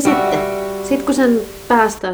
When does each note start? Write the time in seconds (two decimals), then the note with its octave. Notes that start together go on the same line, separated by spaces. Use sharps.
0.05 G3 F#4 E5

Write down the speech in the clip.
sitten, Sitten kun sen päästää